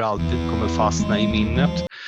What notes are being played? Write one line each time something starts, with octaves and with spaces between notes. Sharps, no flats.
E2
G#3
D#2
F3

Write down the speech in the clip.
alltid kommer fastna i minnet.